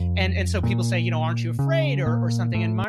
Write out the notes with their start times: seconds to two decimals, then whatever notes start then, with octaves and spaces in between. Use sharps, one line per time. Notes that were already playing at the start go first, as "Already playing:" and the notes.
Already playing: F2
0.63 A#2
1.59 C#3
2.06 A#2
2.55 A2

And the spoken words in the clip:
and and so people say you know aren't you afraid or or something, and my